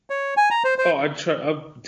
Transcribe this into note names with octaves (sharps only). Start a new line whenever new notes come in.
C#5
G#5
A#5
C5
C5